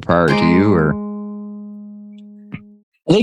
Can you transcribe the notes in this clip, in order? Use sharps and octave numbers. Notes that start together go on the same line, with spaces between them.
G#3 A#5 C6 D6